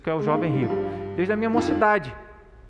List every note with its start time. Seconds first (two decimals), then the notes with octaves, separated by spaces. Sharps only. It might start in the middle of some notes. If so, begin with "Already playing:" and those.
0.19 G#3
0.26 A#3
0.33 G#2 G#3
0.53 G3
0.62 F3
0.70 G2 G3
1.53 D#3
1.57 F2 F3
1.67 D#3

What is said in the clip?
que é o jovem rico, desde a minha mocidade.